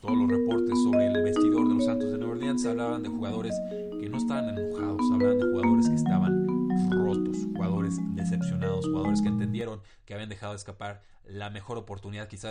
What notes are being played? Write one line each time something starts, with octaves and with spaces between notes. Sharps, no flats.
B3
A#4
F4
B3
D#5
G#4
D#4
B3
C#5
G#4
F4
B3
A#4
D#4
A#3
F#3
D#5
G#4
D#4
A#3
D#5
G#4
D#4
B3
B4
F4
A#3
D#3
F#3
F#4
B3
F#3
F#4
D#4
G#3
F3
C#4
G#3
F3
C#3
A#4
D#4
G#3
A#2